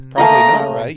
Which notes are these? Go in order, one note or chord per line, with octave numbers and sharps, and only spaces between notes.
A3 A#3 D#5 A#5